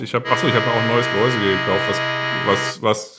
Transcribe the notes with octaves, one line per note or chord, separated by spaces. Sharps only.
C3 E4 G#4 D#5